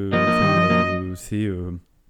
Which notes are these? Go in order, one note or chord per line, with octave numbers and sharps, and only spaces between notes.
F3 A#3 D#5
F3 A#3
D#3 G3
F3
F3 A#3